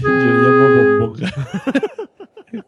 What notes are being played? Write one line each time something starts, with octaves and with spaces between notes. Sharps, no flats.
C4 G#4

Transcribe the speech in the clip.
yo le llamo bombonga.